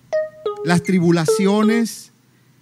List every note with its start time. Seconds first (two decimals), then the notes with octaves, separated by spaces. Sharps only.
0.13 D#5
0.46 G#4
0.85 C7
1.28 A4
1.63 G#4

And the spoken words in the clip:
las tribulaciones